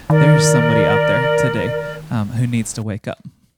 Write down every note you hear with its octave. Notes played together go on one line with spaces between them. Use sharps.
D#3 A#4 D5